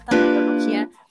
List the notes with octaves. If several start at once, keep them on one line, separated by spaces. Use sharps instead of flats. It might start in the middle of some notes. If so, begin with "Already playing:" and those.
A#3 D4 E4 F4 G4 B4